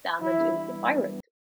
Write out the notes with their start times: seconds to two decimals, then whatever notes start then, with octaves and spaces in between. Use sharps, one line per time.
0.22 E3 E4
0.37 G3 B3 D4 G4
0.52 E3
0.68 G3 B3 D4 G4
0.83 E3
0.98 G3 B3 D4 G4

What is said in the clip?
damage is the thyroid,